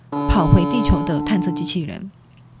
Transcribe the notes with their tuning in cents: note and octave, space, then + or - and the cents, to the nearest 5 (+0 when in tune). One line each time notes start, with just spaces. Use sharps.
D3 -35
D3 +10